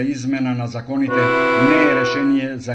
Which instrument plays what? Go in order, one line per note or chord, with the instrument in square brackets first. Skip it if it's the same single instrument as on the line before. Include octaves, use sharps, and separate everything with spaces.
[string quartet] C3 E4 [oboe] F#4 [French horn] B4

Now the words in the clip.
измена на законите не е решение за